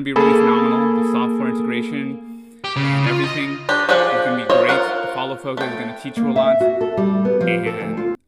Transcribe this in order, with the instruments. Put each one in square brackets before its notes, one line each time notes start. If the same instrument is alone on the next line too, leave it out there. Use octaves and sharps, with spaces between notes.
[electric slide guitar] A#3 [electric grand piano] G#4 A4 B5
[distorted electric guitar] G4
C#3
F4
D#5
[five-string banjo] D4 F#4 G4
F3 G4 G#4 D5 F#5
F4 C5 C#5 D#5
F4 A#4 F#5
A3 G5
[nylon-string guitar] A#3
E5
F#4
A4
G3
B3
F3
A4
D2
F4